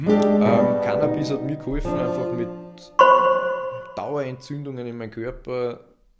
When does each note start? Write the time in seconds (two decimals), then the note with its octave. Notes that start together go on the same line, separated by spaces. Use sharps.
0.06 G#3 D4 G4 A4
0.45 B2 G3 B3
1.02 D#4
1.85 F3 D4
2.99 C5 B5 C#6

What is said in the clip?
Ähm, Cannabis hat mir geholfen, einfach mit Dauerentzündungen in meinem Körper,